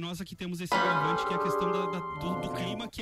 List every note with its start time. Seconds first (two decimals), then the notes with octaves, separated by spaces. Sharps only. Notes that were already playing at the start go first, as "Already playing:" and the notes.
0.72 G3 C#4 B4 C6
1.03 G4 A4
1.24 D4 G4 G#4
2.13 F2 B2 D4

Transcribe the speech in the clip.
nós aqui temos esse agravante que é a questão da, da- do, do clima, que